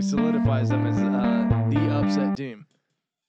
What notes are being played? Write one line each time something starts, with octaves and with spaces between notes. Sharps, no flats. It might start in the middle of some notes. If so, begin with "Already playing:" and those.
Already playing: G3
A#3
A2
D4
G3
A#3
A2
D4
G3